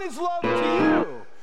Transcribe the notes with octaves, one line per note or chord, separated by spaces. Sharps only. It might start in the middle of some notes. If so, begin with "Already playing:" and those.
A#2 B4
F3 G3 D#4